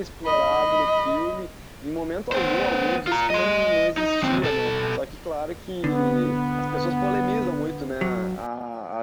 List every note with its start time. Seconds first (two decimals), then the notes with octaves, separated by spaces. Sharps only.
0.25 D#5 B5
2.32 B3 C5
3.07 F4 A#5
3.30 D#5 C6
3.97 D#4
4.23 D#2 C4
4.43 B2 A4
5.84 D3 B3
8.01 F#3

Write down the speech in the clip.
explorado no filme. Em momento algum alguém disse que não, não existia, né? Só que claro que as pessoas polemizam muito, né? A, a,